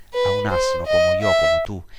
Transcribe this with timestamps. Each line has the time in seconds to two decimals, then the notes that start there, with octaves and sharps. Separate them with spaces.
0.14 B4
0.50 C5
0.87 D#5
1.22 E5